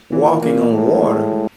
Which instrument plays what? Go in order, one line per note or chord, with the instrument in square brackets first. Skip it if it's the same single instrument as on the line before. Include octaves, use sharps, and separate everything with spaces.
[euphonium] A#2 [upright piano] E3
[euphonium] A#2 [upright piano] A#3
[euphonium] A2 [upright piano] G#3
[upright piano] G#3
G#3